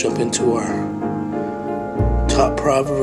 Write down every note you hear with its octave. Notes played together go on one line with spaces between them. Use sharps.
G#2 D#3 A#3 F4 G#4
G#2 D#3 A#3 F4 G#4
G#2 D#3 A#3 F4 G#4
G#2 D#3 A#3 F4 G#4
D3 G#3 D4 F4
D3 G#3 D4 F4
D3 G#3 D4 F4
D3 G#3 D4 F4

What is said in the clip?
jump into our top proverb